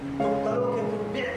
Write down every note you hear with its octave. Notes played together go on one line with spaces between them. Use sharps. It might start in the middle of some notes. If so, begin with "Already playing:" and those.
Already playing: C#3
G#3 C#5 F5
A#2
G#3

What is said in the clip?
تقلوك تبيع